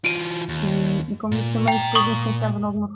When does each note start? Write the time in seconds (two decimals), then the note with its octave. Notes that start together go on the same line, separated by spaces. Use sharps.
0.05 E3 F4 D7 D#7
0.49 D#2
1.32 A#2
1.68 A#2 G5 A#5
1.95 C#6 D#6 F#7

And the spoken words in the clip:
E, e como isso também depois influenciava de alguma